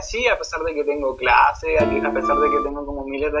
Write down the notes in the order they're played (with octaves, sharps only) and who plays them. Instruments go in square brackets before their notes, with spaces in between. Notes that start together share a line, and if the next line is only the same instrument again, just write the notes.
[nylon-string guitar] A3 E4 F4
[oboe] D6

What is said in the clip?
Sí, a pesar de que tengo clase, a pesar de que tengo como miles de